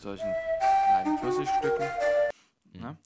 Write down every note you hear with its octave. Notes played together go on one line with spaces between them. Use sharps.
E5
G5
D#4
F#4
G5
A#4
F5
D5